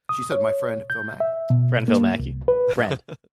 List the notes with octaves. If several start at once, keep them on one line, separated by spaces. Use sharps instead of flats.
D#6
C#5
G6
E5
B2
A#3
C2
B4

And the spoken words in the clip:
She said, "My friend Phil Mackey," Friend Phil Mackey. Friend.